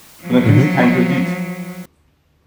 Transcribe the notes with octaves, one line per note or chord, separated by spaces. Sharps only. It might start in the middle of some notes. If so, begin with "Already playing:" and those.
F3 F#3